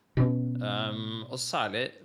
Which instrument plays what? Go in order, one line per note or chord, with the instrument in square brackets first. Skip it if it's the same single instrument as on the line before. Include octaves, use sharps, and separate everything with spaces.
[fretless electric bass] B2 C#4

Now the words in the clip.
Um, og særlig